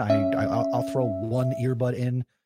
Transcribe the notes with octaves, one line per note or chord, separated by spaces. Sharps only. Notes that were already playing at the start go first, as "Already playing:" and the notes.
C#4 E5